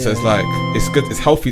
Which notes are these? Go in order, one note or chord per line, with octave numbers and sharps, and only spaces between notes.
B2 E3 C4 C6